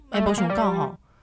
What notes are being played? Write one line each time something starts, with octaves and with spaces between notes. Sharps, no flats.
A3
G#3
A#3
G3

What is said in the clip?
哎，不想告吼，